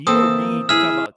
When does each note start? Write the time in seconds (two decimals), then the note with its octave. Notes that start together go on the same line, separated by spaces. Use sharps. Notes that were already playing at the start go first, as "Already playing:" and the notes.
0.07 E3 A#3 C4 A4 D#6
0.69 E4 G#4 E5 F6